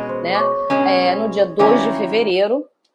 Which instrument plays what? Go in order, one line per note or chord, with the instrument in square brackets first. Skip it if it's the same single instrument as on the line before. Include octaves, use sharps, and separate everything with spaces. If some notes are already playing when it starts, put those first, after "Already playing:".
Already playing: [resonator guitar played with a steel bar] B2 G#3 C#4
[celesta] C5 C6
D6
C#5 C#6
[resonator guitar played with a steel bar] B2 G#3 C#4
[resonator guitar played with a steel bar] D#3 F#3 A#3 C#4 E4 [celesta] D5 D6